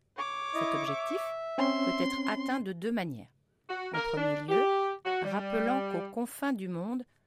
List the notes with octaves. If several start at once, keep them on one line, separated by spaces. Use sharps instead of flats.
C#5 D6
E4 D#5
E5
C4 C#4 C6
F#4
A#4
D4
G4
F#4
G3